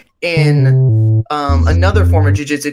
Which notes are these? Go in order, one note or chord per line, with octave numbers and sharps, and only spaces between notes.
D3
C3
A2
E2
F2
F2
G2